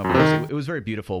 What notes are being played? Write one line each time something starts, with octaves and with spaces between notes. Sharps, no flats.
F#2
F2
C3
D#3